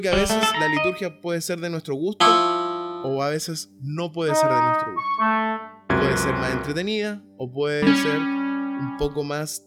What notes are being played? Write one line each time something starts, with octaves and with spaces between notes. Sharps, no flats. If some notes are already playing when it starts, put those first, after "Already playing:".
G3
A3
A4
A#5
D#5
F3 E4 C#6
D#4
C#6
A3
C#2 F#2 C3 G#6
G3 C#4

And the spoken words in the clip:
que a veces la liturgia puede ser de nuestro gusto o a veces no puede ser de nuestro gusto. Puede ser más entretenida o puede ser un poco más